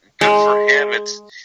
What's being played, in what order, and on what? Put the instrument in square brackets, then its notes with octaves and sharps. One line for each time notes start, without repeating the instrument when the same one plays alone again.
[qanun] G#3